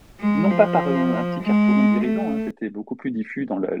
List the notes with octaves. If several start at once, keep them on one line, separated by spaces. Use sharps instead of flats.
G#3
F3
G#3
A3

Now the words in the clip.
non pas par un, petit carton de dirigeant, hein, c'était beaucoup plus diffus dans